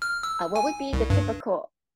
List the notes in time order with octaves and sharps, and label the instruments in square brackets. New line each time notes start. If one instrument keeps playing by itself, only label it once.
[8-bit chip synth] F6
E6
G#5
C2
G2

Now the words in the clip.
uh, what would be the typical